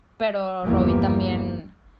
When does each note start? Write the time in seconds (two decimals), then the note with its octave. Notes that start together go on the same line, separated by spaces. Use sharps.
0.65 G1 E2 E3 F3 G3 A#3